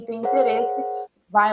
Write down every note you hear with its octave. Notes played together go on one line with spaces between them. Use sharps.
G#4 A#4 C5 C#5 F5 F#5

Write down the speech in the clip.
tem interesse, vai